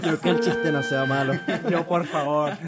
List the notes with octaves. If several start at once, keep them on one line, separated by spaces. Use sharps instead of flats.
A#3 A4 G5